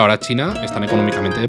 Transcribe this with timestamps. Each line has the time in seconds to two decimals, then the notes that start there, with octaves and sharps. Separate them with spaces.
0.21 E5
0.51 A#3 E5
0.71 D#4
0.87 F3 A#4 B4 C#5
1.12 G#4
1.31 G5